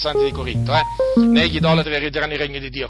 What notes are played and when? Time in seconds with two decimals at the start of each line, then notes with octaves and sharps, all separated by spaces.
0.15 G#4
0.32 D#2
0.55 A#2
0.75 A#5
1.00 C5
1.17 A#3
1.41 E2
1.61 E3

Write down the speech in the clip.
santi di Corinto, eh? né gli idolatri erediteranno il regno di Dio.